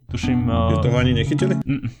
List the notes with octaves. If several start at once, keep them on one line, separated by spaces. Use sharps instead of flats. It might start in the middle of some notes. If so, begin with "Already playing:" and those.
F1
F1 B3 D4
F1
F2
D3
C#3
F#1
C#3
C#3
C#3 A3 C#4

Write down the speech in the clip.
Tuším... Uh, toho ani nechytili? Mm,